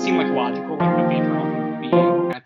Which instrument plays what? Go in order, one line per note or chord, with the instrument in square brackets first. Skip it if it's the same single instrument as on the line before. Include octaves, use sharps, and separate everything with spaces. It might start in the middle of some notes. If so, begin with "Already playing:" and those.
Already playing: [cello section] G3 C4 F4 G#4
[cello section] D#3 A#3 D#4 G4 A#4 [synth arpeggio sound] F3 F4
[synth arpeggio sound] F3 F4 [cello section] G#3 C4 G4